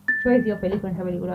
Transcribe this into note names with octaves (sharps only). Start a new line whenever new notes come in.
A6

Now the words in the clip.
yo hubiera sido feliz con esa película.